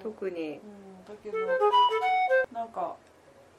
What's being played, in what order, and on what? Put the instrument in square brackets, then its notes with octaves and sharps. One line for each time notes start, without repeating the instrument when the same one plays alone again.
[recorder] A4
C5
G#4
B5
A4
F#5
C5